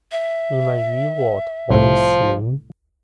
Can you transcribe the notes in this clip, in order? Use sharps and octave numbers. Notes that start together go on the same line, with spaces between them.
E5
C2 A2 F3